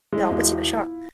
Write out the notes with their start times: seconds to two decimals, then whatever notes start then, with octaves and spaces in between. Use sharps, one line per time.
0.13 G#3 E4
0.24 F4
0.30 E1
0.35 E4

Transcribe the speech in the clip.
了不起的事儿，